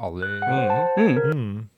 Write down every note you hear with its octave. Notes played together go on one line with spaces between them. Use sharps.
F#6
F#5
C5
A5
G#6
A#4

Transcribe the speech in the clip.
Ali. Mhm. Mm. Mm.